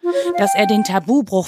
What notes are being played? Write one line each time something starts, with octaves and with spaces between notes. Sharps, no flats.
F4
C#5
F4
F5
G5